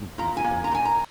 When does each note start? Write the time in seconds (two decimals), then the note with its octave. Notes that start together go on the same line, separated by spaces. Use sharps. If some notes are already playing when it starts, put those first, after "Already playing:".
0.18 A#2 A#5
0.37 G#5
0.44 A#3
0.64 A#5
0.71 A#2 G#5
0.85 A#5